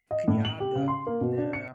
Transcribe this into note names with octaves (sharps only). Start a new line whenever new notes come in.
D#5
A2
F#7
G4
C#3
C6
A#3
B2
D4
C#7